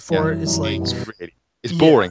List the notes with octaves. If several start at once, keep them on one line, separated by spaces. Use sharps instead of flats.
F#2 E3 G3
F#2 E3 G3
B2 G3 B3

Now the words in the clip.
for yeah, it. It's like it's really it's boring.